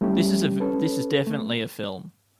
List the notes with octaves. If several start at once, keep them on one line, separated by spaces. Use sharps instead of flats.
G3 A3 C#4 E4 G4
C#4 A4 B4
A3